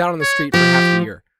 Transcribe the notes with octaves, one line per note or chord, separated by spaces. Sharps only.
C#5
F3 G4